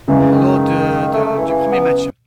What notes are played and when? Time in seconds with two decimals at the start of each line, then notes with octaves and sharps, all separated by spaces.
0.08 F#2 C#3 E3 G#3
0.32 D#3
1.02 D#3
1.13 A3
1.25 A3
1.37 E3
1.48 E3
1.72 B3